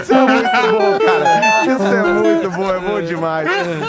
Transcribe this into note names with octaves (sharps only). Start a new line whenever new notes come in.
C4
C4
F#5
A4
G4
A4
G#5
A5
C4
G3
F4
E4